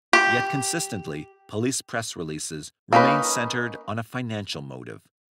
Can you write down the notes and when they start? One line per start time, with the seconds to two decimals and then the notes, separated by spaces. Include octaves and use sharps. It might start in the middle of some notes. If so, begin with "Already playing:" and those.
0.13 G4
2.93 A#3 C#4 D#4 B4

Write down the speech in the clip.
Yet consistently, police press releases remained centered on a financial motive.